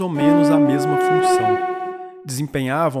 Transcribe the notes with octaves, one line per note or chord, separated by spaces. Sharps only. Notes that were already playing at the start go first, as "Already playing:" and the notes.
D4
F#4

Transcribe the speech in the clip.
ou menos a mesma função, desempenhavam